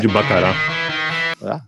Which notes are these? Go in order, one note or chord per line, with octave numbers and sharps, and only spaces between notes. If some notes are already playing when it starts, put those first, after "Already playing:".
D#3
C#3
C3
C#3
D#3
E3
D#3
E3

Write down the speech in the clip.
de Bacará. tá?